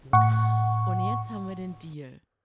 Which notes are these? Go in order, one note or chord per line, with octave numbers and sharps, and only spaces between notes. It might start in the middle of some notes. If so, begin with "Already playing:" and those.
A2 F#5 C#6